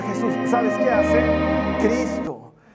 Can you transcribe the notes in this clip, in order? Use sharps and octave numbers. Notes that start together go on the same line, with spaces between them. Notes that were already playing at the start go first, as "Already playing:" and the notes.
Already playing: A#2 G#3 C4
D#5
D#2 D#3 G3 C4 D#4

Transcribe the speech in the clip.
Jesús? ¿Sabes qué hace? Cristo.